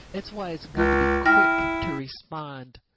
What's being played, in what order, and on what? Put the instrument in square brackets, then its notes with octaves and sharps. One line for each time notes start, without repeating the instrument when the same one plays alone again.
[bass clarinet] C#2
[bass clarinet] E4 [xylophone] G5 F6 A#6